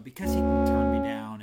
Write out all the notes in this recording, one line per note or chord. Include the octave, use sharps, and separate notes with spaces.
D2 C#4